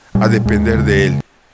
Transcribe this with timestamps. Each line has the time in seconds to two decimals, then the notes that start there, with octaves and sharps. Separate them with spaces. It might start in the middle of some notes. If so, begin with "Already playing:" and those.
0.15 A#2 G3
0.45 D#2 G#3
0.76 C#3